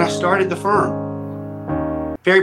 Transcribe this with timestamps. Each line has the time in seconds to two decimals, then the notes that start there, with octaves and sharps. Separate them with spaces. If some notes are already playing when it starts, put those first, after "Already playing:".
Already playing: G#2 D#3 G#3 C#4
0.73 G#2 D#3 C#4
1.68 D#2 D#3 C#4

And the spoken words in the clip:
I started the firm. Very